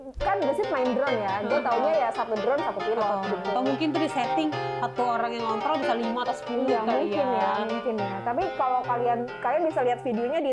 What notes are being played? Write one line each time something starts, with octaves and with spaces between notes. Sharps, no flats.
A#2 D4 F4
A#3
G#3 C4
D#4
A#3 D4
A#2 C4 D#4
D4 F4
G#3 D4 F4
D#4 G4
G#4
D3 G4 A#4
F4 G#4
F3 G#3 D4 F4
D#4 G4
D3 F4 G#4
F4 G#4
F3 G#3 F4 G#4
G4 A#4
C3 F4 G#4
D#4 G4
D#3 G3
C4 D#4
C3 F4 G#4
D#3 G3
D3 A#4
G#4
D#4 G4
D#4
F3 G#3 D4 F4
C4 D#4
D3 C4
D#4
A#3 D4
F3 G#3 F4 G#4
D#4 G4
A#2 D4 F4
D4 F4
G#3
A#3 D4
A#2 C4
G#3 C4
C3
F3 G#3
C3
F3 G#3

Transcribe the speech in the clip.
kan gesit main drone ya gue taunya ya satu drone satu pilot Satu orang. gitu Atau mungkin tuh di setting satu orang yang ngontrol bisa 5 atau 10 Iya kali mungkin ya. mungkin ya. Tapi kalau kalian kalian bisa lihat videonya di